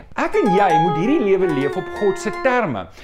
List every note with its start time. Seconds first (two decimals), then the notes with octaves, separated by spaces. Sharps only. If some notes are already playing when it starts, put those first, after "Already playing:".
0.33 G#4 A5
0.46 G#5
0.51 G#4
0.57 G5
0.70 G#5
0.85 G#4
1.04 G4
1.39 F#4
1.49 B5
1.61 A#5
1.73 F4 A5
1.96 A#5
2.20 C6
2.33 C6